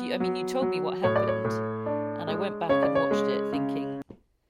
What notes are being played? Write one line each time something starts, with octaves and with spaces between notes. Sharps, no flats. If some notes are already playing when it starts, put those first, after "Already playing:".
Already playing: B3
F#3
F#3
A2 C#5
D5
C#5
A2
D4
G#3
C#3 C#5
D5
C#5
G#3
C#3